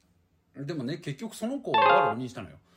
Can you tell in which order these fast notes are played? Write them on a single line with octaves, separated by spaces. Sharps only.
A5 C#5 C5 G#4 F5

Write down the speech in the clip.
でもね、結局その子は浪人したのよ。